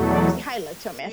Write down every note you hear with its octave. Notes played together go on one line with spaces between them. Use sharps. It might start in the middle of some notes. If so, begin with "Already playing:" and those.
Already playing: E2 B2 F#3 A3
D5